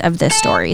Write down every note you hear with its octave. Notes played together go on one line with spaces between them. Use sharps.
A4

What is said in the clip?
of this story.